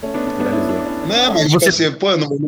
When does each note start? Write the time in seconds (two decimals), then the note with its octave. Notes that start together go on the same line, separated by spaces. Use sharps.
0.03 A3 C#4
0.14 B3 D4
0.27 B3 D4
0.40 B3 D4
0.51 C#4 E4
0.69 B3 D4
0.85 C#4 E4
1.02 C#4
1.15 D4
1.27 A3 C#4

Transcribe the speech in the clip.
Viralizou. Não, mas tipo Você- assim, pô, eu não,